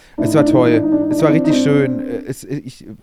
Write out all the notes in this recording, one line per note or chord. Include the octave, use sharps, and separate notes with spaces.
A2 D4
D#4
D4
D#4
E3 D4
D#4
D4
G#2 D#4
D4
D#4
D4
E3 D#4
C4 D4
D#4
G#2 C4 D4